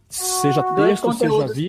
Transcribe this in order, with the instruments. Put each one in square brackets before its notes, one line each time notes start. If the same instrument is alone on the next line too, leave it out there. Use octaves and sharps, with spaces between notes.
[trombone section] F#4